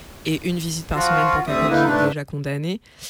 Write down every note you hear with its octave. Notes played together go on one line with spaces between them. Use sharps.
F3 F4 F#4
D2 G3 C4 E5 D#6
D3 A#3 D#4 E4 B4
G#2 A3 D4 B4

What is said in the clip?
et une visite par semaine pour quelqu'un qui est déjà condamné.